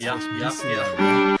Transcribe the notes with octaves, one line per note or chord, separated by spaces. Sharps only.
D#4
C#5
G3 D4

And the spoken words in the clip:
Das ja, ein ja, bisschen ja. lang,